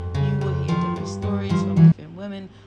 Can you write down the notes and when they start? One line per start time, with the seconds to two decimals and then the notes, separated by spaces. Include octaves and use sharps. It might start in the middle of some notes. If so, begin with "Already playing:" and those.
Already playing: F2
0.15 C#3
0.41 F2
0.68 D#3 F3
0.96 G2
1.22 G2
1.49 G2 F3
1.76 E3 F#3